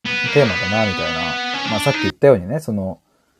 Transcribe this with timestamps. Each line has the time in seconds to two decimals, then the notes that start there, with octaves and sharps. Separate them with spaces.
0.05 B3
0.25 A#3
0.45 B3
1.53 C#4
1.66 D4
1.94 D#4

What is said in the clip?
テーマだな、みたいな。まあさっき言ったようにね、その、